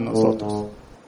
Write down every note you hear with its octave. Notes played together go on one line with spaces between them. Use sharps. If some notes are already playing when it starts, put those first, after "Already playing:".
A2
G#2